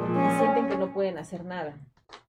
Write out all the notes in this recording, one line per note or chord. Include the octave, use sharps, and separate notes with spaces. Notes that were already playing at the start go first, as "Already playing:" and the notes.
Already playing: A#2 F3 G#3
C#4